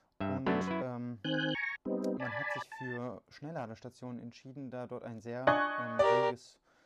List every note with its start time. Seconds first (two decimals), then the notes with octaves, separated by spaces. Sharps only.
0.20 G2 E5
0.47 F#2 A3 B3 D4
0.68 E4 B4
1.24 D#3 C4 G#5 F#6 G6
1.55 G#5 A#5 C#6
1.85 G3 B3 C4 D#4
2.20 D5 G#5 A5 B5
2.72 A5
5.47 D4 D#5 G#5 C#6 F#6 G#6
5.99 G4 A#4 D5